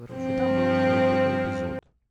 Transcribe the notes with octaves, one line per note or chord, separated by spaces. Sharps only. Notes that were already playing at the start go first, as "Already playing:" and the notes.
G2 F3 C4